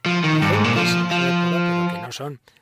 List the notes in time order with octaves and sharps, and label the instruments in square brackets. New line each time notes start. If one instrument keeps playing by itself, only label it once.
[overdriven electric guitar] F3
D#3
G2
G#2
A#2
F3
F3